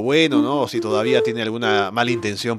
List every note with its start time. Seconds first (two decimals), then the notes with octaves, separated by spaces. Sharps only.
0.30 D4
0.52 D#4
0.75 F4
0.89 G4
1.04 A4
1.62 G4
2.06 F4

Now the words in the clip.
bueno, ¿no? O si todavía tiene alguna mala intención